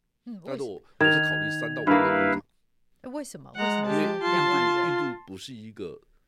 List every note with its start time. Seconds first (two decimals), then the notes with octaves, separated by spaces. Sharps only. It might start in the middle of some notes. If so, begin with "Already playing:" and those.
1.01 D#3 G#6 F7
1.87 G2 A#3 E4 B4 F5
3.56 G#3 F#5 A#5
3.86 G4 A5
4.21 F4 A5 C6